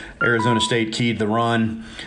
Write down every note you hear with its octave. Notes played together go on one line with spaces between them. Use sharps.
F6
B5